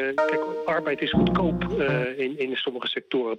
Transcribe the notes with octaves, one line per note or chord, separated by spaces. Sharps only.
D#4 A#4
B1 F3
D3 D4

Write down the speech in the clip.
kijk, arbeid is goedkoop in, in sommige sectoren.